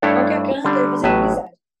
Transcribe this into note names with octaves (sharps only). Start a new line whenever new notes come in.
G2 A3 D4 E4 A4 C#5
D3 G3 D4
A1 A2 F#3 B4 E5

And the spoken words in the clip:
Qualquer canto, ia fazendo amizade.